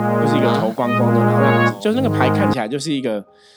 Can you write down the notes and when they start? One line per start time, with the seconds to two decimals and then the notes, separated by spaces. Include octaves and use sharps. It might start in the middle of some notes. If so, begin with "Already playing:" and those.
Already playing: A#2 G#3
0.81 A#2 G#3 D#5
1.35 C#5
1.90 G#2 D#3 G#3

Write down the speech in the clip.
就是一个头啊？光光的，然后这样子，哦。就是那个牌看起来就是一个，